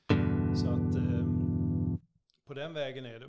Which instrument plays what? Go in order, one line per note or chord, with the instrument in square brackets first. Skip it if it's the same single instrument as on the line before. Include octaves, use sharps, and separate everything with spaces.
[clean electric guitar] E2 G2 B2 D3